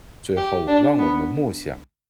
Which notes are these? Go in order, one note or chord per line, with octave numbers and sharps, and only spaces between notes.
G4
D4
B3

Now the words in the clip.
最后，让我们默想：